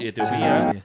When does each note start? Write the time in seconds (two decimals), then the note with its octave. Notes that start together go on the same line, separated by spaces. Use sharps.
0.19 A2 F#5 G#5
0.41 F#3 B3 D#4 F5 G5